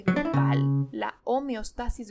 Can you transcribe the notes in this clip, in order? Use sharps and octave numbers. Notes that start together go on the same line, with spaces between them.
F#3
D4
E4
C#3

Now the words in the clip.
grupal, la homeostasis